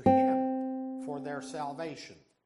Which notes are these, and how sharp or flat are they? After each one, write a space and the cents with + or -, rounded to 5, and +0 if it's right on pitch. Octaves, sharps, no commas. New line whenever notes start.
C4 +0 G5 +0